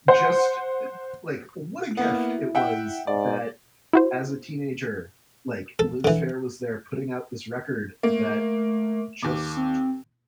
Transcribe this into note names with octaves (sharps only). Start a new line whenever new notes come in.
C5 F#5
A#3 B3 E4
E5 F#5 G5
G#2 D5
E4 F#4 C5
A4
D3 E3
A3 A#3
D#2 D6
C4